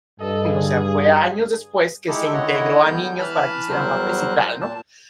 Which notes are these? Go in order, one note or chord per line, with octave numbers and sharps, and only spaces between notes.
G2 A4 D#5
D3 G#4
D#6
G#3 D#4 E4 G4 A4
D3 D#3 E4 C#5 D#5 F#5
G3 B3 G6
E3 B4 A5 B5 F6
E2 F#3 G3 A#4 C5 F#6
A#2 A5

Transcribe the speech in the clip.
O sea, fue años después que se integró a niños para que hicieran papeles y tal, ¿no?